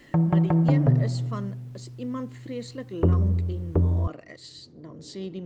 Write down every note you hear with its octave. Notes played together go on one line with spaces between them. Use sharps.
E3
E3
E3
D3
B2
F2
F2